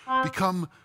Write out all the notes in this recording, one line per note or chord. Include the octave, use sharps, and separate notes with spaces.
C4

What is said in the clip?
Become